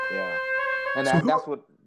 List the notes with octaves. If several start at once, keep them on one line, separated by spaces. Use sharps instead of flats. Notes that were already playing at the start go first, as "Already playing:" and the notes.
Already playing: C5
C#5
C5
C#5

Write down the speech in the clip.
Yeah, and that, so who, that's what